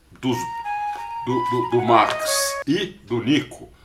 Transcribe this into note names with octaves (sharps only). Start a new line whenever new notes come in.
A#5
G#5
A#5
B5
A#5
G#5
F#5
E5
D#5
C#5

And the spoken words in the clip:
dos, do, do, do Max e do Nico